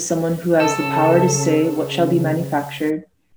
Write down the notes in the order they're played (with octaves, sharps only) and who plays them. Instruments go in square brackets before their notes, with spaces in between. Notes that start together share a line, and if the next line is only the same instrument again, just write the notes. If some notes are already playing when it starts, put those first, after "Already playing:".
[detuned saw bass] C#3 [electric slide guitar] A4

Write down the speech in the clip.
someone who has the power to say what shall be manufactured,